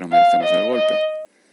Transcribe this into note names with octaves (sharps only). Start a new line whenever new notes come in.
F5
D#5
D#5